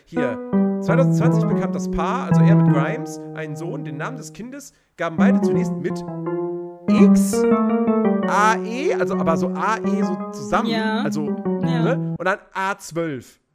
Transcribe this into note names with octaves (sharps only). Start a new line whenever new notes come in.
B3
G3
E3
D#3
E3
A3
G#3
F#3
E3
E3
D#3
G3
G#3
F#3
F3
F3
E3
F3
G#3
G3
A#3
A#3
A3
A#3
A3
G3
F#3
F#3
G3
G#3
G#3
G3
F#3
E3